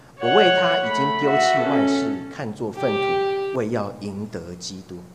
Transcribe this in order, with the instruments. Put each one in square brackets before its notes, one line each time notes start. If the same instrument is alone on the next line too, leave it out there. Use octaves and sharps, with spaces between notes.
[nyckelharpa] C#5 F#5
A3 B5
F#4 E5
C#4 A4
[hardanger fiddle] G4